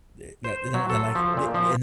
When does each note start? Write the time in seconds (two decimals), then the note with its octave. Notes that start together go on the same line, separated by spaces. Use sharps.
0.44 C5
0.74 F#3
0.90 A4
1.15 F3
1.37 A#2
1.54 F3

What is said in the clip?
that they're they're like and